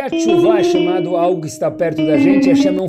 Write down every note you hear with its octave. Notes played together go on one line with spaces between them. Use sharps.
E4
F4
F#4
F4
D#4
D#4
C#4
C4
C#4
D4